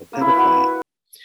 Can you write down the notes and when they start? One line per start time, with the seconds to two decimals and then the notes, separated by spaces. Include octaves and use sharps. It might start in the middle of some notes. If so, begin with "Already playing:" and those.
0.13 A#3
0.21 E4
0.29 B4
0.37 F#4